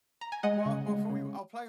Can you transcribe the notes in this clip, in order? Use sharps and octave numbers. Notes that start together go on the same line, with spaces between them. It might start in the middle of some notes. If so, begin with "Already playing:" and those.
A#5
G#5
G#3 D#5 F#5
C#3
G#3
C#3